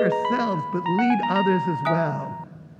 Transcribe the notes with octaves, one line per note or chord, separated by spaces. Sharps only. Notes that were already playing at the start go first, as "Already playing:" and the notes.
Already playing: G#4 B4 D#5
A#5
B5
A#5
F#5
G#5
A#5
A#5
E5 G#5 D#6 F#6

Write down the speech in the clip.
ourselves, but lead others as well